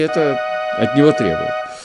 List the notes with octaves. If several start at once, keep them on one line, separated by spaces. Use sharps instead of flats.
D#5 F#5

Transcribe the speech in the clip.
это от него требуют.